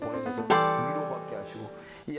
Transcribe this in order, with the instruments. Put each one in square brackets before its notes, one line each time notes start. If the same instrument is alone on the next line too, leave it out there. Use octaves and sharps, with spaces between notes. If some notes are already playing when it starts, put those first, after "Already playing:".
[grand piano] D4
C4
B3
A3
[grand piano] E3 G3 [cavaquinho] A4 D5 G5 C6